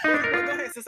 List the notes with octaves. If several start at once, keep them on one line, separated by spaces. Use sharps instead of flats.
D#4
D4
A#4
F4